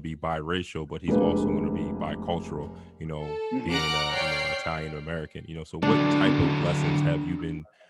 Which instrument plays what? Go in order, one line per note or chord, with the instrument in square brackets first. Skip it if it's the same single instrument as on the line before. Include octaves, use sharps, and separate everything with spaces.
[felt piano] F1 G#3 A#3 D4 B4
[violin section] A4
F#5 A#5 D6 F6 F#6 D7
C#5 D5 G5 F6 C7
[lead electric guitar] D3 F#3 [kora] D4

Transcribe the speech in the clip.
be biracial, but he's also going to be bicultural. You know, mm-hmm. being uh, you know, Italian American. You know, so what type of mm-hmm. lessons have you been